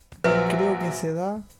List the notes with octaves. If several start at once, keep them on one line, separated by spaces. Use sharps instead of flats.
A#1 F3 F#3 F#4 B4 C5 E5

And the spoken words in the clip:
creo que se da,